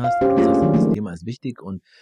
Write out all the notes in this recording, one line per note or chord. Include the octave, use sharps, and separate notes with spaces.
F5
C#4 G4 C5
A3 A#3 C#4 F4 G#4
C#4 D4
D#3 F#3
F3 F#3 A3 A#3